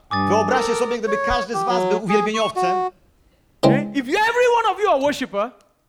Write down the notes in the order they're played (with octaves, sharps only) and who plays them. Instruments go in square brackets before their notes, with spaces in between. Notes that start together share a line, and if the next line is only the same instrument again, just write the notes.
[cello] G2 [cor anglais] G#5 [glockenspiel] D6 D#6 A6
[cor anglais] A4 [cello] A#4
[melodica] C#5
G4
F#3
G#4
C#6
F#4
[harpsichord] C#3 E3 G#3 C4